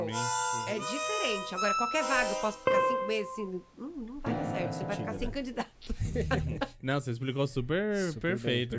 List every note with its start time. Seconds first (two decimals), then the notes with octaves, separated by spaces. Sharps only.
0.12 B4 F5 A5
0.80 B4 D#5
1.58 E6
2.01 C4 D#4 B4
2.67 C5
4.26 A#2 D3 E3 C4 D#4
6.05 D#2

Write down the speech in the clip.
Também. Uhum. É diferente. Agora, qualquer vaga, eu posso ficar cinco meses assim. Não, não vai dar Não certo. Você vai sentido, ficar sem né? candidato. Não, você explicou super, Super perfeito.